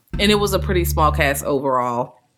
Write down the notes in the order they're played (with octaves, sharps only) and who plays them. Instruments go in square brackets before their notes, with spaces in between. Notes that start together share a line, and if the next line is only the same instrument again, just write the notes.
[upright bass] D2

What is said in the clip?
And it was a pretty small cast overall.